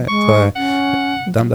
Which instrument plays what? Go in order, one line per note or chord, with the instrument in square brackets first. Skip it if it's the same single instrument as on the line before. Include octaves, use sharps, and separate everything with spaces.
[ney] G#3 [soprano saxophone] C#6
[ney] C#4 [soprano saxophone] F#5